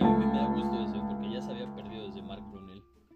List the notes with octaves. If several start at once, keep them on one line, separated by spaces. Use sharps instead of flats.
C#2 A3 A5